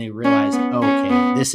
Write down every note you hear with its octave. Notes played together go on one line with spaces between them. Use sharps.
C#4
B3
C#4
B3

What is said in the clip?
they realize, oh, okay, this